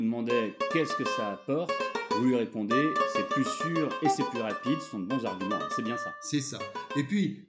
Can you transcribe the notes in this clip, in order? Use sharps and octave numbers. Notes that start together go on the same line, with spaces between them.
C5
C#5
D5
D5
C5
C#5
C5
A#4
B4
D5
D5
C#5
C#5
D5
D#5
D5
C#5
C5
G4
B4
C5
D5
C#5
C5
B4
C5
D5
D#5
D5
D5
C#5
B4
C5